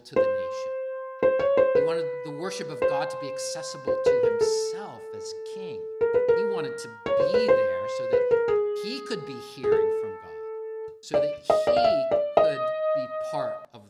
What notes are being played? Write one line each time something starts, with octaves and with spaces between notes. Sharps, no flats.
C5
C5
C#5
C5
B4
C5
C5
B4
A#4
A4
A#4
B4
A#4
C#5
C5
B4
C5
B4
A#4
G#4
G#4
A4
D5
D#5
D5
F5
E5
D5
D#5